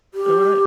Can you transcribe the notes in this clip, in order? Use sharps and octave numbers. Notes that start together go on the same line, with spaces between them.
G4